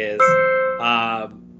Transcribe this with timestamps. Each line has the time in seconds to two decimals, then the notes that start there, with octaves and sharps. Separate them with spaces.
0.20 C5 E6 C#7